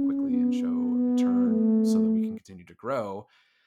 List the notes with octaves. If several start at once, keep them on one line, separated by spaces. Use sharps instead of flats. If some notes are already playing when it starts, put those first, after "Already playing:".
Already playing: C#4
B3
A3